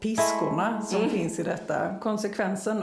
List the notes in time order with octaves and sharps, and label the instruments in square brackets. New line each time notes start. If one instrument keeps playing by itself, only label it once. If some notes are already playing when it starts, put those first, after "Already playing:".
[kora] G#3 A3 E4